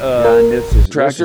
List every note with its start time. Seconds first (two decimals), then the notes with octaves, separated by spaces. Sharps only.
0.25 A#4
0.72 A1